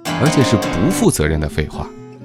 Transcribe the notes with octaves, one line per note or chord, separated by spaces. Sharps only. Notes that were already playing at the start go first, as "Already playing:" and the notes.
E2 G2 G#3 A#3 D#5 B5
F#2 A#3 C4 D#4 D#5 F#5
C#3 F#3
F2 G#2 B2 D3 F3
B3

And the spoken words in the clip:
而且是不负责任的废话。